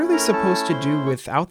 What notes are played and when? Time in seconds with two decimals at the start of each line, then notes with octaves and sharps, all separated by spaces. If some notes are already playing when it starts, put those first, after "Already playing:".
Already playing: A3 C#4 E4
0.13 A#4 A#5
0.33 A4 A5
0.72 C5 C6
1.06 C#6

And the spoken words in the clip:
are they supposed to do without